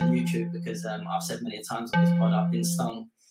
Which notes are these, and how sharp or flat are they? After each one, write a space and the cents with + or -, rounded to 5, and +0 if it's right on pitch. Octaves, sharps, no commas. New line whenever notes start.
F3 -30
F3 -25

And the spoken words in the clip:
on YouTube because um, I've said many times on this pod, I've been stung